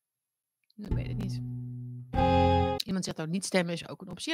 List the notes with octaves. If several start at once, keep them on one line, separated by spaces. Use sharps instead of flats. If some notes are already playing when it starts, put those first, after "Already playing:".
B2
F2 C3 C4 G#4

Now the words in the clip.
Ik weet het niet. Iemand zegt ook niet stemmen is ook een optie.